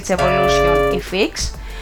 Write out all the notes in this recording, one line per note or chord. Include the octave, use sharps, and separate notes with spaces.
C#3 D5 E5 F5